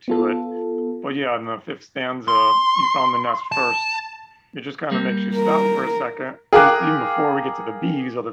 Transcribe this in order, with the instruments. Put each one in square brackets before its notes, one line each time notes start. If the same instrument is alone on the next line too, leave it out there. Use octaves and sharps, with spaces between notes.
[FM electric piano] B3 F4 A4
[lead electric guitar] C6
A5
[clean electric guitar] G3 A#3
[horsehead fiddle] A#4
[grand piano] G#4 A#4 F5 G5 D6 F#6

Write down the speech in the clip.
to it. But yeah, in the fifth stanza, you found the nest first. It just kind of makes you stop for a second because it's even before we get to the bees, other